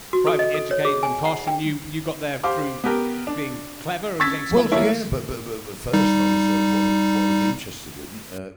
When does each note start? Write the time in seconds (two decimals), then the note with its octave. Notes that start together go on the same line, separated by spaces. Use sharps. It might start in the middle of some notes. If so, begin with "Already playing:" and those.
0.13 F#4
0.27 A4
0.39 D#5
0.54 A4
0.71 C#5
0.85 G#4
1.03 G#5
1.25 F#5
1.47 G5
2.43 G4 C5 F5 D6
2.84 B3 G4 A#4
3.27 D4
4.20 C#6 E6 G#6 A6 B6
4.72 A#3 E4 A#4 C#5 E5
5.94 G3 D#4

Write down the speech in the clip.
privately educated and posh, and you you got there through being clever and getting scholarships. Well, yeah, but, but, but, but first I was, uh, what, I was- what I was interested in uh,